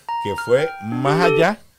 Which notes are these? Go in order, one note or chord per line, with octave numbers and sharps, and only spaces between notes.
A#5
F6
G5
D4
G4
A4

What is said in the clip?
que fue más allá